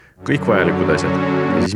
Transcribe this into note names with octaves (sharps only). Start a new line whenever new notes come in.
F#2 D3 F#3
D3 F#3 C#4 F#4
G2 D3 A#3 D4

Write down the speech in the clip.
kõik vajalikud asjad ja siis